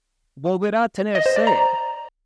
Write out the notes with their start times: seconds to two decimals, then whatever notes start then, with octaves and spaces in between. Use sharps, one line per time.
1.15 D#5
1.26 C5
1.36 D5
1.47 A#5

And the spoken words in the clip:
volverá a tener sed.